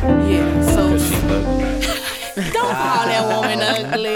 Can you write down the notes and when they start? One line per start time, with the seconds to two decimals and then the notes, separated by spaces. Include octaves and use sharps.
0.02 C4
0.09 E2 D4
0.31 E3 D4
0.55 E2 D4
0.67 E4
0.77 D3 D4
1.00 E2
1.23 E2 D4
1.45 G2 C4
1.68 G2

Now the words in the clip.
Yeah, so because she ugly. don't call that woman ugly.